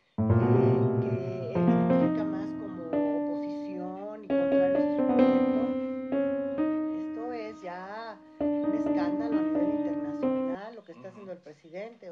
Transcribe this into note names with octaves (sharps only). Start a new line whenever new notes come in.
A2
A#2
B2
C3
F3
A#3
C4
D#4
D4
C#4
C#4
D4
C4
B3
C4
C#4
D#4
D4
D#4
D4
D#4
D4
C4